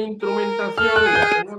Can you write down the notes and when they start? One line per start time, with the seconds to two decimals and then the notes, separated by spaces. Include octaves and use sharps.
0.22 A#4
0.77 A4 F6
0.96 F#6
1.05 G#4
1.15 G6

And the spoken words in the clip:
instrumentación y la tengo